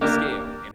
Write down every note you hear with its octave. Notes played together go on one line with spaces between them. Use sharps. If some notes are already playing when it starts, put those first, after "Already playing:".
A#3 D4 G4 A#4